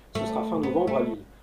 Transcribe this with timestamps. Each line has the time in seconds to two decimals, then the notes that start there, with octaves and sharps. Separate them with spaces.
0.15 A3
0.63 B3
0.87 A3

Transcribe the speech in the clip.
Ce sera fin novembre à Lille.